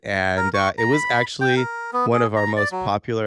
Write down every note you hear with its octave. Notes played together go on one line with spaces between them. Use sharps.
A#4
C#6
A#5
B5
G5
A#4
B3
G#4
A#5
D5
F#3